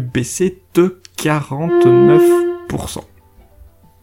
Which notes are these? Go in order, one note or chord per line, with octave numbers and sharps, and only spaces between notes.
F4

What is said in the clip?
baisser de 49%.